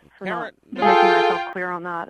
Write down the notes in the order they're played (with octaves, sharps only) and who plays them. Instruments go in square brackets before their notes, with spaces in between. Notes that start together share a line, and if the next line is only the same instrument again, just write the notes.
[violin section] F4 G5 [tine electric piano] G#4 A4